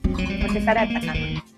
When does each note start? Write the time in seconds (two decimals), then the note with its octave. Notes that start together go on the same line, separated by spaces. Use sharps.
0.04 F#3 C4
0.18 F#3
0.30 G3
0.40 G#3 B3
0.77 A#3
0.90 A#3
1.03 E3
1.14 D#3 B3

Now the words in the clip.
ポテサラやったかな。